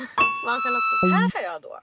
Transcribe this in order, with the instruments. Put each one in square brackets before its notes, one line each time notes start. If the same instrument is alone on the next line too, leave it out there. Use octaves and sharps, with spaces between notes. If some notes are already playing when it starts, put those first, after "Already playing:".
[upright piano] C#6 E7
[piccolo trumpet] E6
[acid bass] F#3